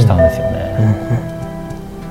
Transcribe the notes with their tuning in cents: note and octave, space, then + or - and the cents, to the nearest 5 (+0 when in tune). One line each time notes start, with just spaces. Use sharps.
E5 -10